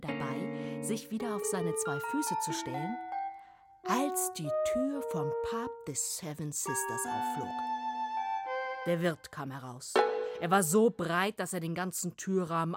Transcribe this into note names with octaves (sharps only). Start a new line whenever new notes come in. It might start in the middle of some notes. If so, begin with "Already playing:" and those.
D3 A#3 C#4
G#4
A4
A4
F6
A#5
A5
E4
F#5
G5
F#4
D#5
A#4
G4 A#5 G#6
B3 F#5 A5
A5
G5
C5
A4 B4 G#5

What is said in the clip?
dabei, sich wieder auf seine zwei Füße zu stellen, als die Tür vom Pub des Seven Sisters aufflog. Der Wirt kam heraus. Er war so breit, dass er den ganzen Türrahmen